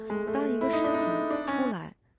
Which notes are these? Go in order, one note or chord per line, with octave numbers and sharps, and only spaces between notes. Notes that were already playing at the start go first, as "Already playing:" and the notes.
Already playing: A3
G#3
A3
E4
D#4
D4
D#4
D4
C#4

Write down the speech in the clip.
当一个事情出来